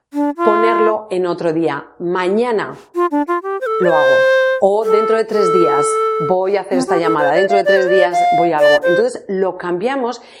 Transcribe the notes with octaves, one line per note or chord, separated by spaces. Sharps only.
D4
F4
F4
D4
F4
G4
C5
A4
D5
C5
A4
A4
C4
G4
A4
C5
D5
F5
D5
C5
D5
F5
D5
C5